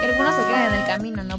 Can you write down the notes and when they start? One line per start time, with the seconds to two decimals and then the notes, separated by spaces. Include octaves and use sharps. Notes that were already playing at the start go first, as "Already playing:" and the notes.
Already playing: D#5
0.19 F#4
0.51 C4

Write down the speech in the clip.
Y algunos se quedan en el camino, ¿no?